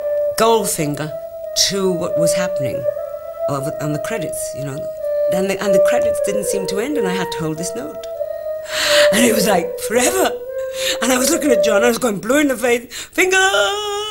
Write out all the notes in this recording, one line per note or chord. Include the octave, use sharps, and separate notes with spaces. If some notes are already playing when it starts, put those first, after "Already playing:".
Already playing: D5
D#5
E5
D#5
D5
C#5
D5
D#5
E5
D#5
D#5
D5
D5
C#5
C5
B4
A#4
A#4
E5
D5
D#5
D5
C#5
C5
A#4
B4
B4
C5
C5
C#5
D#5
D5